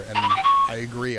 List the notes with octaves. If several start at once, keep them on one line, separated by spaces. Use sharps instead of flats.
A#5
B5
D6
G5
C#6